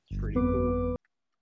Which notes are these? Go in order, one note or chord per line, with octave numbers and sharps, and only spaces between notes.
G1
G1 F2 B3 B4 D6